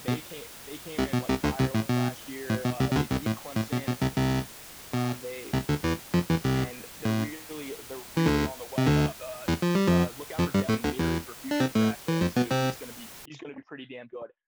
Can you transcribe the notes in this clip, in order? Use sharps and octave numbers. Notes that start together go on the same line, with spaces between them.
B2
C2 C3
B2
C2 C3
D2 D3
C2 C3
A2
B2
A2
B2
C2 C3
C3
D2 D3
C2 C3
A2
A2
B2
B2
C2 C3
C2 C3
B2
C2 C3
D2 D3
E2 E3
F2 F3
E2 E3
C2 C3
A2
E3
D2 D3
C3
D2 D3
E2 E3
F3
G3
F2 F3
F2 F3
G2 G3
A2 A3
D2 D3
E2 E3
D4
C3 C4
A2 A3
E3
F2 F3
B2 B3
C3 C4